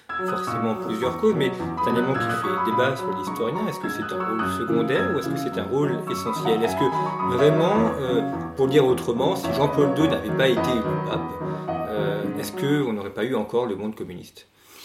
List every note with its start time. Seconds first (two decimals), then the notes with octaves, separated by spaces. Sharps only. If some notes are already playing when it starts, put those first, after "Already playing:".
0.09 E6 G#6
0.19 F#3
0.28 D#6 F#6
0.47 A#2 C#6 E6
0.74 F#3
1.02 E2 A#5 C#6
1.31 B2 F#3
1.59 E2
1.77 B5 D#6
1.87 B2 F#3
1.96 D#6 F#6
2.14 A#2 E6 G#6
2.29 D#6 F#6
2.42 F#3 C#6 E6
2.57 B5 D#6
2.71 A#2 B5 D#6
2.99 F#3
3.27 G#2 A#5 C#6
3.54 F#3 A#5 C#6
3.83 G#2 E6 G#6
4.02 D#6 F#6
4.11 F#3
4.20 C#6 E6
4.39 F#2 D#6 F#6
4.68 C#3 E3
4.95 F#2 E6 G#6
5.24 C#3 E3
5.52 F#2
5.80 D#3 F#3
6.07 F#2 C#6 E6
6.26 B5 D#6
6.35 D#3 F#3
6.45 F#5 A#5
6.63 F#2 E5 G#5
6.77 G#5 B5
6.91 D#3 F#3 G#5 B5
7.05 A#5 C#6
7.19 F#2 B5 D#6
7.38 C#5 E5
7.47 D#3 F#3
7.57 B4 D#5
7.68 B4
7.75 E2 C#5
8.03 C#3 F#3
8.32 E2
8.60 C#3 F#3
8.88 E2
9.15 C#3 F#3
9.43 E2 C#5 E5
9.62 B4 D#5
9.72 C#3 F#3
9.81 C#5
9.99 E2 C#5
10.28 D#3 F#3
10.56 E2 B4 D#5
10.84 D#3 F#3
11.11 E2
11.40 D#3 F#3
11.68 E2 D#5 F#5
11.97 D#3 F#3
12.24 G#2
12.53 F#3